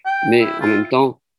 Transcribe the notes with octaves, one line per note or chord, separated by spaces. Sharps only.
G5
E4
F4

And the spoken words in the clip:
mais en même temps,